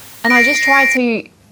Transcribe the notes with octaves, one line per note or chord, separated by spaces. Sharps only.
A#6
D7
C7